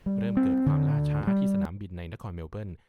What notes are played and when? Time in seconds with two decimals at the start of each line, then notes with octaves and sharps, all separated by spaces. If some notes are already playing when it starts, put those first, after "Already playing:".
0.06 G3
0.37 C4
0.66 D3
0.98 D2
1.27 G3